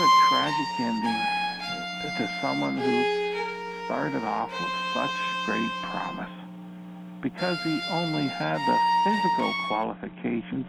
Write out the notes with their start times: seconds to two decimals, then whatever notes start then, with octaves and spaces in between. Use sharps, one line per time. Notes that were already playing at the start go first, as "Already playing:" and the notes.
Already playing: C6
0.45 A#5
1.04 G#5
1.61 F5
2.77 G#4
3.35 A#4
4.50 C5
7.39 F5
8.54 A#5
9.12 A#5
9.41 C#6